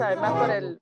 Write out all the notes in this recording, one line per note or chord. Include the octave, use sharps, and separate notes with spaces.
E4
E2 C3 E3 D#4
G#4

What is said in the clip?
además por el,